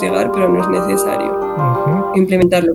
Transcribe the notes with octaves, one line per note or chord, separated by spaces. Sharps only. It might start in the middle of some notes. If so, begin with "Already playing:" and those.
Already playing: G#3 D4 F4
G3
G3
D5
A#3
D#4
G3
G3
G3
G3
D4
F4 C5
G3
G3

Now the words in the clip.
llegar, pero no es necesario implementarlo